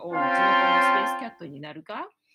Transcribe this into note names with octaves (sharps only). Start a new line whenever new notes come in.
C4 C#4 F4 F5 G5 A5